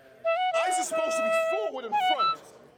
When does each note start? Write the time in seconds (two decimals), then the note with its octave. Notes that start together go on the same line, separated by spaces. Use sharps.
0.24 E5
0.37 F#5
0.53 E5
0.63 F#5
0.91 E5
1.92 G#5
2.00 F#5
2.18 E6